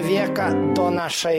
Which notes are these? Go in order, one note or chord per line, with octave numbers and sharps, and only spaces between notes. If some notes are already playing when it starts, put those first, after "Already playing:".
Already playing: D#3 G3
C4
G2 B3
A4